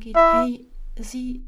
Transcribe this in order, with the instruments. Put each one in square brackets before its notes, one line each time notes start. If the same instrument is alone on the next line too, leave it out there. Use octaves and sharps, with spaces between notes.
[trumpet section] E4 E5